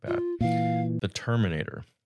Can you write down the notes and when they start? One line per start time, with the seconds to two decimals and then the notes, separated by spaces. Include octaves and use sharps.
0.07 F4
0.41 A#2 E3 F5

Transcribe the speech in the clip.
that. The Terminator